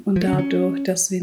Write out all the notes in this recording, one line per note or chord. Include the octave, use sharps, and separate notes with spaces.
F3
A3
C#4
D3
C#4